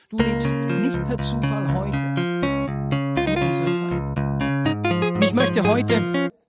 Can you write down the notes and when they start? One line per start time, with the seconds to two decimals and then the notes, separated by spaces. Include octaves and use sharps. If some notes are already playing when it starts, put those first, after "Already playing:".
0.19 C#2 A#3
0.45 C#3
0.70 F3
0.94 C#2
1.19 C#2
1.43 C#3
1.69 C#2
1.94 C#3
2.17 F3
2.43 C#2 C#4
2.68 C#2
2.92 C#3
3.17 C#2 F4
3.27 D#4
3.36 F4
3.42 C#3
3.67 F3
3.91 C#2
4.17 C#2
4.41 C#3
4.65 G#2 D#4
4.85 F4
4.91 F3
5.02 G#4
5.15 G#2
5.22 C#5
5.40 F3 C#5
5.64 G#2 G#4
5.89 F3 A#3
6.14 C#4